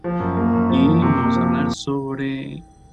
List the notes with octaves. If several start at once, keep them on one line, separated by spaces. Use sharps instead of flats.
F3
F#2
A#3
F#2
F3
F#2
C3
A#3
F3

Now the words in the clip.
y vamos a hablar sobre